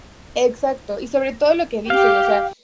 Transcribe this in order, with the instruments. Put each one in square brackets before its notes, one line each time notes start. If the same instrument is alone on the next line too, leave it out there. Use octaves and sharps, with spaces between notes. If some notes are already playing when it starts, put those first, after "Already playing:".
[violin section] G4 [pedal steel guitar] F5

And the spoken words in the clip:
Exacto, y sobre todo lo que dices, o sea,